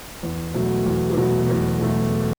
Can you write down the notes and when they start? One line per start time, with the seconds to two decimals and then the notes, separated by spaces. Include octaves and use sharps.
0.23 E2
0.54 B2 F#3 A3
0.86 E2
1.18 B2 F#3 A3
1.50 E2
1.81 B2 F#3 A3